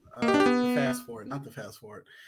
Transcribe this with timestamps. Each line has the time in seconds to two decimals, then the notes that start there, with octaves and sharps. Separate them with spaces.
0.22 A#3
0.28 G4
0.34 D4
0.40 G4
0.46 B3